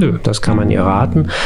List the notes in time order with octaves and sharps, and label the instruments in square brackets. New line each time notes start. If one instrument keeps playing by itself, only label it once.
[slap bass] F2 A#3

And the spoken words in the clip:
Nö. Das kann man ihr raten.